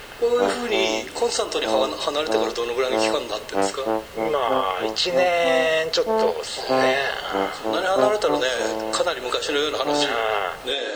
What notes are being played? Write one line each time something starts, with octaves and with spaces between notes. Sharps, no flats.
G2
A2
A2
A2
A2
G2
A2
A2
C3
A2
C3
C4
A3
C3
G2
A2
C3
D3
A2
D3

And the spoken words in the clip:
こういうふうにコンスタントに離れてからどのぐらいの期間になってるんですか？まあ1年ちょっとですね、そんなに離れたらねかなり昔のような話、ね